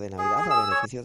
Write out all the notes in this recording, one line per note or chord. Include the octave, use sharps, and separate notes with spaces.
G#4
G#4
E6
C#5